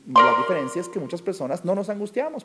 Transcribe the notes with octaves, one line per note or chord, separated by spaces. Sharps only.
A#4 D5 C6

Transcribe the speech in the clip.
la diferencia es que muchas personas no nos angustiamos.